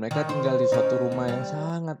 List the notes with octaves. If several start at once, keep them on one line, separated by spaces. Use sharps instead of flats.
D#3
C5
C#4 D#4
D#2
G3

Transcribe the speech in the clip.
mereka tinggal di suatu rumah yang sangat